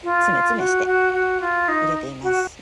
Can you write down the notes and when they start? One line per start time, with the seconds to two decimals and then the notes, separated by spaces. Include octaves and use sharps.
0.03 F4
0.58 F#4
0.86 F#4
1.13 F#4
1.40 F4
1.68 D#4
2.23 F#4